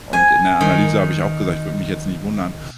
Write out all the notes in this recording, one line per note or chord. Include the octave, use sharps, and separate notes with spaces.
G#5
D#3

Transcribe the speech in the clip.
Und in der Analyse habe ich auch gesagt, ich würde mich jetzt nicht wundern,